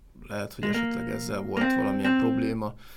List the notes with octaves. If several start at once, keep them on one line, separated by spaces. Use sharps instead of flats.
G#3
A#3
A#3
C4
C4